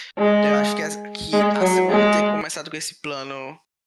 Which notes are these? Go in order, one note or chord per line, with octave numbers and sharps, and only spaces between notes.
G#3
G#3
F#3
G#3